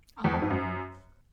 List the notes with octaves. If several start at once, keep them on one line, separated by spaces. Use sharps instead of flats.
E2
F2
G#2
F#2